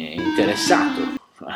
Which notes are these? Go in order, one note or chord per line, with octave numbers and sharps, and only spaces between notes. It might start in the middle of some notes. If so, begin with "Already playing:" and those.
E4
D#4
D#4
E4
D4
C4